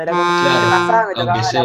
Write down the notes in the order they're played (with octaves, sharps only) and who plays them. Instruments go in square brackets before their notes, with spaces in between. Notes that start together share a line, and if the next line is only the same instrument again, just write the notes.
[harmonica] F3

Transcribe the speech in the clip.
Era como que Claro, me pasaba, me tocaba sea.